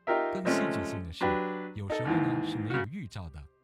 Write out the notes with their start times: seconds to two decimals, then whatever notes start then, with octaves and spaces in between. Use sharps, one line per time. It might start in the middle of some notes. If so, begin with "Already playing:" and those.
0.07 D#4 F4 G4 A#4 E5
0.45 C3 F3 G#3 A3 C#4
1.21 F#3 D4 G4 B4 B5
1.90 D#4 A4
2.05 D#2 G#2 E3
2.70 C#3 F#4